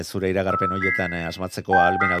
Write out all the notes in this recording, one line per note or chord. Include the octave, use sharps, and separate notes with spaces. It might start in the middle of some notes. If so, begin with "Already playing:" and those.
E6
G#6 B6 C7
E7
G5 G#5 G6
D#6 F6 B6 C7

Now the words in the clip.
zure iragarpen hoietan eh, asmatzeko ahalmena